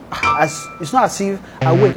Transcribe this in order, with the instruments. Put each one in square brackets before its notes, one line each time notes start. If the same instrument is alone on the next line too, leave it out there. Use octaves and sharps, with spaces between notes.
[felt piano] D6 E6 D7
[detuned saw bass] C3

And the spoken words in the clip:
as it's not as if I wait.